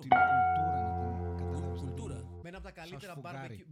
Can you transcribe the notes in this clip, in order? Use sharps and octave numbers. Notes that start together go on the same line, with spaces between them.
F2 F#5 F6